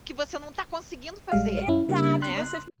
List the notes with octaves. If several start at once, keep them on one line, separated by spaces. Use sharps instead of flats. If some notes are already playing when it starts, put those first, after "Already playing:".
A#1 G3 G#3 F5
F#2 C#4 E4
C#3 G3 A#3 D4
C6 F#6